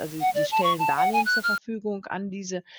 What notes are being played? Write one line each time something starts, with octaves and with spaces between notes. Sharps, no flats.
F#5
D5
A5
C#6
A5
F#5
G#5
F#6
F6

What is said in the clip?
Also sie stellen Darlehen zur Verfügung an diese,